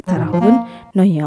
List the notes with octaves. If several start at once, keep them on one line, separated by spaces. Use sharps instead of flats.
F#3
B2
G#2
F3
A#3